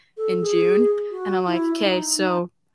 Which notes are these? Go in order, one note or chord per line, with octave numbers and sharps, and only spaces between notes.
A4
G#4
F#4
E4
D#4
D#4